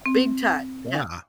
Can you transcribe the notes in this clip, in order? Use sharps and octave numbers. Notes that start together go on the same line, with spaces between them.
C4